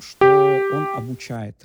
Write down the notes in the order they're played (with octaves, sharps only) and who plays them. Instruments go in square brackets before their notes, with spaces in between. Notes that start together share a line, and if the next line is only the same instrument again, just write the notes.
[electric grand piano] G4